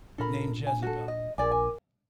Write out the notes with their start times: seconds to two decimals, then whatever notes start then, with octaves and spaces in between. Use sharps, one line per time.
0.18 A#2 D4 A4 A#4 B5
0.67 G#5
0.82 F#4 A4
1.08 D#5
1.38 A#1 G#4 A#4 D5 G#5 D6
1.52 G#5